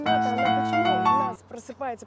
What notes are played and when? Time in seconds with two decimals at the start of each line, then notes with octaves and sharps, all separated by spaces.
0.06 A2 F#5
0.38 F5
0.45 A2 F#5
0.73 F5
0.85 F#3 F#5
1.05 A5 C#6